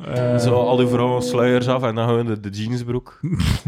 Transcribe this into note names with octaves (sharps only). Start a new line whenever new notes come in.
B2 D#3 E3 B3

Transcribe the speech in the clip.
Eh, Zo al die vrouwen sluiers af en dan gewoon de, de jeansbroek.